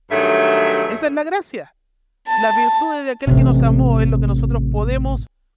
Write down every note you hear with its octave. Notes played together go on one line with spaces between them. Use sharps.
G2 D#3 F#3 A3 G#4 E5
A5
A1 C3